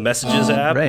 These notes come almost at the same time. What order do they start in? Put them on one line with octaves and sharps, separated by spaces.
B2 A3 D4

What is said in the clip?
messages app Right.